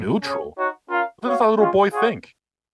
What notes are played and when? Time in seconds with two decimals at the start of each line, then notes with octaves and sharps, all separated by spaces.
0.22 C#4 G#4 C#5
0.57 D#4 F#4 C#5 F#5
0.90 C#4 F4 A#4 F5
1.24 F#4 C#5 F5
1.57 G#3 C#4 F4
1.91 F4 G#4 C#5 F#5